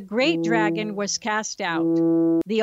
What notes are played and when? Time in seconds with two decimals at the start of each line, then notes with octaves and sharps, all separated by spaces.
0.23 E3
1.69 E3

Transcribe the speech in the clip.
great dragon was cast out, the